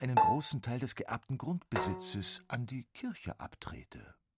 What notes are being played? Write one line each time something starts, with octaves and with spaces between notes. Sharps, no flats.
A5
F#3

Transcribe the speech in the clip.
einen großen Teil des geerbten Grundbesitzes an die Kirche abtrete.